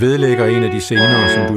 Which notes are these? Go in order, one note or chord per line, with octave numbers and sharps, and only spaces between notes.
F#4
A2 F#3 G#6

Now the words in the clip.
vedlægger en af de senere, som du